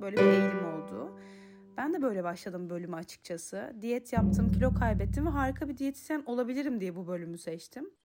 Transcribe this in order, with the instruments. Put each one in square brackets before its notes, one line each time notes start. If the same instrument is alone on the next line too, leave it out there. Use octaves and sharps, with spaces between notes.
[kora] G3 B4
[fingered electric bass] B1 G2 F3 G3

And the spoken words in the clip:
Böyle bir eğilim olduğu. Ben de böyle başladım bölümü açıkçası. Diyet yaptım, kilo kaybettim ve harika bir diyetisyen olabilirim diye bu bölümü seçtim.